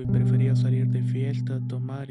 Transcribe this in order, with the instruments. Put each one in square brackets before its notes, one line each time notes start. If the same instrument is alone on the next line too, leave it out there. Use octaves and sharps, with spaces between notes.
[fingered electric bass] B2 G3